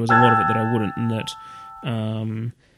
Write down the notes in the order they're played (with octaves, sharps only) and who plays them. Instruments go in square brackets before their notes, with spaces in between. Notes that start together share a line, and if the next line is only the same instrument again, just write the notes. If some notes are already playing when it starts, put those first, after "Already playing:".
[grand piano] G5 A5 E6 F#6 G#6 A6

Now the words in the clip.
was a lot of it that I wouldn't, and that um,